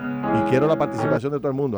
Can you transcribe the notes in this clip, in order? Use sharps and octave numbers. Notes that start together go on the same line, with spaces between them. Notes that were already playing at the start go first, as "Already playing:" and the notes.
Already playing: C#3 G#3 B3
E3 G#3 C#4 G#4
D#3 A3 C#4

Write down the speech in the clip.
Y quiero la participación de todo el mundo.